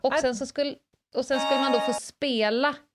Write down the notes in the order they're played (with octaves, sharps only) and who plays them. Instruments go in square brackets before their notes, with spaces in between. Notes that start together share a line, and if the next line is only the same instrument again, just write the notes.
[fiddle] C#4 A#5 [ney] D#5